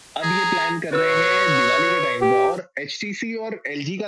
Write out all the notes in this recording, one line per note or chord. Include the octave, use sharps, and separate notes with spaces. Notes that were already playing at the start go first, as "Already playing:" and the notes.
G#4 A#5
F#4 B4 C#5 E6
G4